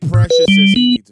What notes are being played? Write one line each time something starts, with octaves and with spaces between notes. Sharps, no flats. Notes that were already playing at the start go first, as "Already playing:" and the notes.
A2
B4
G3
B3